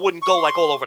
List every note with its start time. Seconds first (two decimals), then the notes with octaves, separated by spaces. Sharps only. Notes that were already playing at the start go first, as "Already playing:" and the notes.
0.22 C#6
0.37 C6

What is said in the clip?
wouldn't go like all over